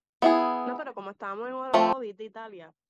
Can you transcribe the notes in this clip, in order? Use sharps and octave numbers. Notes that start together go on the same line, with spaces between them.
B3 E4 G#4
F3 A3 C4